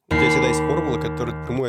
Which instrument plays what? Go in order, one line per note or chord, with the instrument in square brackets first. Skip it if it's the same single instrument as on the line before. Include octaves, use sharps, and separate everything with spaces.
[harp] D#2 B5 C7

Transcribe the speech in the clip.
у тебя всегда есть формула, которая прямую